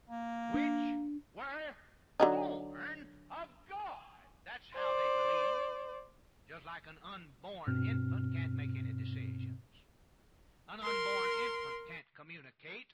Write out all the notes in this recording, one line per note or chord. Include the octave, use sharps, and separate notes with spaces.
A#3
D4
D3 F#3 D#4
C5 D5
G2 B2 C4 F6
A#4 C6